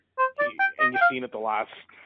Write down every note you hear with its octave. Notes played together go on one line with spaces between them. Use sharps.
C5
D5
G5
D#5
G5
F5